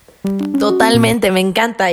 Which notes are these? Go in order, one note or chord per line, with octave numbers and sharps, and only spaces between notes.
G3
D4
C#4
F#4
C4
A#2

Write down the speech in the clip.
Totalmente, me encanta.